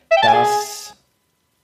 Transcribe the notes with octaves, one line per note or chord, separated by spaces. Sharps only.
E5
G5
A5
G#5
G#4